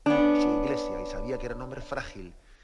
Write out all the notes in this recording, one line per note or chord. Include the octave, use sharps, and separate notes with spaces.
B3 C#4 D4